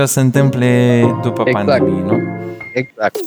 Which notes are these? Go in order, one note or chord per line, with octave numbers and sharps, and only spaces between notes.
G3 A#3 C#4 C#5
D#5
A1 F4 C5 A#5 C6
D#3 F#3 C#4 E4 G4 C5
A2 C#3 F3 F4 G#6 C7
C7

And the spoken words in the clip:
o să se întâmple după exact. pandemie, nu? Exact,